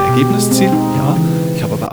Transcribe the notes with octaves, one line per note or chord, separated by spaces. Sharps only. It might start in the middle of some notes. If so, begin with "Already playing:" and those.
Already playing: G4
B2
G#3
C4
D#4
C#3
E3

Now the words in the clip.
Ergebnisziel, ja, ich habe aber